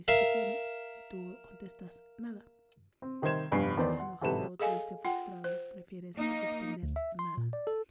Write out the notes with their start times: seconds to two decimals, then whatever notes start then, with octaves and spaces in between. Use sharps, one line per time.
0.08 A#4 E5 F5
3.02 C4
3.22 C3 D#3 G3 C5 G#6 E7
3.51 F1 G2 B3 G#5 C7
3.77 E2 D#3 B3 C5 D5
3.97 F#5 C6
4.22 A1 G#2 C3 A4 B4 E7
4.59 G#4 A4 D#5 F5 G#5
5.05 F4 F#5 G5
5.44 C5
6.16 A#3 D#4
6.83 D2
6.96 E5
7.19 C6
7.37 A#2
7.53 D5
7.67 A4